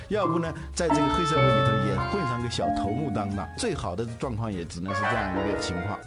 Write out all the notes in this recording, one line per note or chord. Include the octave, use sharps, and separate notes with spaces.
E4 C6 D6
D4 A4 E5 A#5
C2 C#5 C#7
F4 C6
A3 D4 F5
C#5 D5 F5 C#6
D#5 E5 F#5 G5 A5 B5
A4 G#5 C6
D4 E4 G#4 A4 B4 A#5
A4 A#4 D5 D#5
F5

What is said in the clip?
要不呢，在这个黑社会里头也混上个小头目当当。最好的状况也只能是这样一个情况。